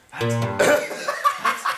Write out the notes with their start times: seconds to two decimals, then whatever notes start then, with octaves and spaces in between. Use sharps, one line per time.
0.21 A#2
0.42 G2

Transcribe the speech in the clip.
Was?